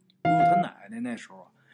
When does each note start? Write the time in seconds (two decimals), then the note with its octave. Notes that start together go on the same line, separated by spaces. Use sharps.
0.25 E3 F5
0.40 F5